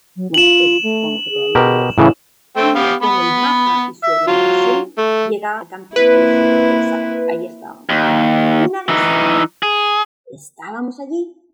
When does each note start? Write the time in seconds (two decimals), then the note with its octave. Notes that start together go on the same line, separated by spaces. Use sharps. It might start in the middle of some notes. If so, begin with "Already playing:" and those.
0.16 F#3
0.34 F4 E7 F#7
0.83 A3
1.30 G#4
1.55 B2 G4 A#4
1.98 A2 C#3 E3 E4
2.57 A3 C4 G5
2.75 B3 G4 F5
3.03 B3 B5
4.03 E5
4.27 F#3 F4
4.98 A3
5.96 A#3 C4 E4 B4
7.89 D#2
8.89 E3 D#4
9.63 G#4